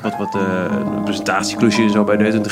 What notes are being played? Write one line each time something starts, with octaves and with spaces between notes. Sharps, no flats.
F5
G#5
A5
G#2 B5
G#3
G#3
G#1
D4
D4
G#1
G#3
D4 B5
G#3
G#2 C5
G#3